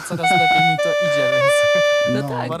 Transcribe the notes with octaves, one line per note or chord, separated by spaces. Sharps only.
F#5
D5
D5
C#5
D5